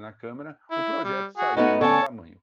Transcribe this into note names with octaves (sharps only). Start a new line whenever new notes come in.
E4
G3
F#4 G#4
A3 B3 C#4 D#4 F#4
D3 C#4 A4 C#5 A5